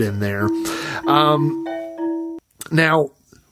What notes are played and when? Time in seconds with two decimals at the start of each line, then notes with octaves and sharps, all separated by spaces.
0.09 C#5
0.41 E4
0.72 C#5
1.03 E4
1.35 E4
1.66 C#5 E5 G5
1.98 E4 D5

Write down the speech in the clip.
in there. Um, now,